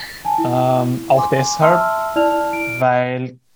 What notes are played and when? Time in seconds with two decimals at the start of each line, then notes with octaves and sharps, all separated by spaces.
0.25 G#5 A5
0.38 E4
1.17 G#5 C6 D6
1.61 E5 A5 C6 E6 F6
2.15 E4 D5 A5 F6 F7
2.53 D7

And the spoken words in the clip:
Ähm, auch deshalb, weil